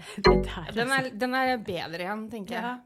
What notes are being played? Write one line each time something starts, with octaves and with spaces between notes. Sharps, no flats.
G1 F#4 G#4 B4 D5 C7